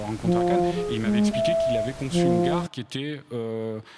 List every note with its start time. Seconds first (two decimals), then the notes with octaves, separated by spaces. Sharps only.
0.23 F3
0.75 G#4
1.04 G#3
1.32 E5
2.11 F3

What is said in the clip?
rencontré à Cannes, et il m'avait expliqué qu'il avait conçu une gare qui était euh,